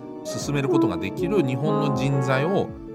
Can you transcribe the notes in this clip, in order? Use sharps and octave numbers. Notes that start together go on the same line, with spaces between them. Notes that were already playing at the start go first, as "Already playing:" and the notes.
Already playing: D#3
F#2 C#3 G#3 D#5
F#4
E2 D#3 A3 D#4 E4
C#3 F#3 C#4 F#4
G#3
G#2 F#3 G#3 C4
F#3 C#4 F#4 A4 C#5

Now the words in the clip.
う進めることができる日本の人材を